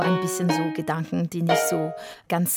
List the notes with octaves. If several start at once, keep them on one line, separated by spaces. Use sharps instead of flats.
F#3 F#4
D#4 G#5
G#4 A#4 D#5 F5 F#5